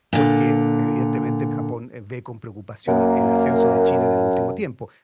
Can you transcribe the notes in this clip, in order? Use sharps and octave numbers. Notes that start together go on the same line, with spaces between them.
A#2 D3
F#2 A#3